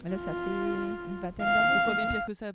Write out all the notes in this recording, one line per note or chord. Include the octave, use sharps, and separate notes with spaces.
F4
F5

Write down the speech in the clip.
Là, ça fait une vingtaine d'années. Pourquoi mais pire que ça?